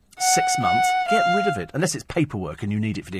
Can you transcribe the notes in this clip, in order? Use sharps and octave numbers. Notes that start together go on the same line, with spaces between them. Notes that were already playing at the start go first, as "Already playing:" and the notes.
F#5
F#5
F5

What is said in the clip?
six months, get rid of it unless it's paperwork and you need it for the